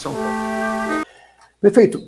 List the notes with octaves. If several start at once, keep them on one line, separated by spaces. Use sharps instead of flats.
A3 G4
D#4